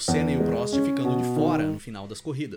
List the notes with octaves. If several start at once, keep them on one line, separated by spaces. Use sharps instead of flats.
E2
G#3
C#4
B2
D#3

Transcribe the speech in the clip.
Senna e o Prost ficando de fora no final das corridas.